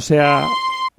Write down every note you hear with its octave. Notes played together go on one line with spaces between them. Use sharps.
C6